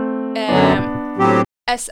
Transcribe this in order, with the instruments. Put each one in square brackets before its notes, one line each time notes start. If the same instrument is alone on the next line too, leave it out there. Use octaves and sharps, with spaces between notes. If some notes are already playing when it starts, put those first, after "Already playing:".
Already playing: [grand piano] A3 C4
[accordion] F#2 D3 F#3 [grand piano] B3 D4
[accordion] A2 F#3 C4 G4